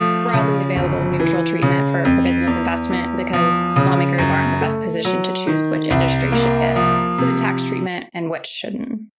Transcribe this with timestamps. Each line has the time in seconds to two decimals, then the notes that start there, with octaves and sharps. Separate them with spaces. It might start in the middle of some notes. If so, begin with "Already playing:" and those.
Already playing: F3 A3
0.33 C#3
0.76 G1
1.20 E3
1.62 C#3
2.05 F2
2.47 E2
2.90 E2
3.33 F3
3.76 C#3
4.18 F#2
4.61 A3
5.05 F#3
5.47 D#3
5.90 C2
6.32 A#3
6.76 F3
7.18 C3